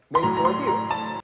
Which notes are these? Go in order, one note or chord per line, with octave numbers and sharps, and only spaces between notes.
C6
A2 F#3 A#5
A#5
C6
A#5
A5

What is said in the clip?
Meis Girish.